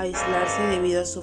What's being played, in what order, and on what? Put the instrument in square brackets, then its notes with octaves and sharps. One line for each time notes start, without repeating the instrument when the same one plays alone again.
[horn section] G3 G#3 A#3 C4 C#4 A4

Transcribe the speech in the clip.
aislarse debido a su